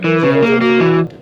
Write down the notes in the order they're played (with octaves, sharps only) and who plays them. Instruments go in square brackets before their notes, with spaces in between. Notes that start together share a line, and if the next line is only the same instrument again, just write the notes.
[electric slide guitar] E3 [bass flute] A#4
[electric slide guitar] C#3 [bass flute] B4
[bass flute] A#4
[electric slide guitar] A#3 [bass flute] G#4
[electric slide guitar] A#3 [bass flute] F#4
[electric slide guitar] E3